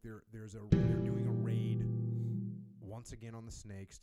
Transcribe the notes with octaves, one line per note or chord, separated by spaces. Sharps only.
A#2 E3 G3